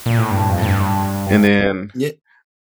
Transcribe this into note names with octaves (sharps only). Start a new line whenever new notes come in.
A#2
A2
G2
F2
A2
G2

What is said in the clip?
and then, Yeah,